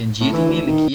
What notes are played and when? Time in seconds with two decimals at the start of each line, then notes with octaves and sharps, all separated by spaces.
0.20 A2
0.33 E3
0.48 D2
0.67 D#3